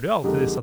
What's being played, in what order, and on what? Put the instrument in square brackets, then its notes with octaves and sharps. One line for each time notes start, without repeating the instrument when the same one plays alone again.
[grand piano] F2 D3 G#3 D#4 A#4 [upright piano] G4